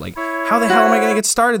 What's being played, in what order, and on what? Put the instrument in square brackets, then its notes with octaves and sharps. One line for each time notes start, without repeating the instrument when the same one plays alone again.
[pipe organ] E4 C#5
[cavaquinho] F#4 C5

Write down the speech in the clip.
Like how the hell am I going to get started?